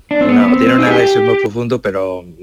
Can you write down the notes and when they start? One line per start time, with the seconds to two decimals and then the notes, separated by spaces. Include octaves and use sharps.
0.11 D4
0.21 C4
0.29 B3
0.40 B3
0.48 C4
0.67 C4
0.78 D#4
0.86 G#4
0.91 G4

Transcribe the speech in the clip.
No, tiene un análisis muy profundo, pero